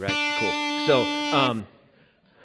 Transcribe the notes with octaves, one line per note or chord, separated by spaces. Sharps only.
D4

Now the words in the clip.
right? Cool. So um,